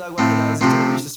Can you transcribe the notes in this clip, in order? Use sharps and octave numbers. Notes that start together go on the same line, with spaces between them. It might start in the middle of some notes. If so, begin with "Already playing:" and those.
A2 A3 C4
C3 F3 A3 C4